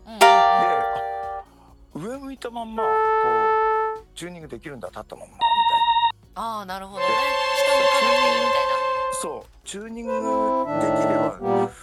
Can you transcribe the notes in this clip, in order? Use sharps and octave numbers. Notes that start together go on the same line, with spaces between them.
G4 A#4 D5 F5
A4
A#5
C5 C#5 A5 C6
B4 C5
C4 E4
A2 D#3 D4 E5
A#2 G3 A#3 B3 G4